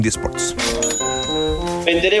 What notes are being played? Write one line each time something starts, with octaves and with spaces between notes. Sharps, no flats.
C3 F4
F4
A#2 C4
D#4
C3 C5
D#3
F3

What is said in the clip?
10 Sports. Me enteré